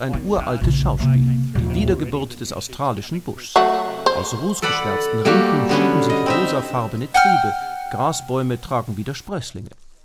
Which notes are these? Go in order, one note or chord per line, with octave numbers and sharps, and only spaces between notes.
D#3 B3
D#3
A#1 C#3
C3 A#3
A#1 D#2
B3
F#3 A3 F#4
C5
A4 B4 D5 F#5 B5
G3 A3 A#3 F#4 G4
D3 B3 C#4
D#5
C4 D#4 E5
F#5 G5 F6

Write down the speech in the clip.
ein uraltes Schauspiel, die Wiedergeburt des australischen Buschs. Aus rußgeschwärzten Rinden schieben sich rosafarbene Triebe, Grasbäume tragen wieder Sprösslinge.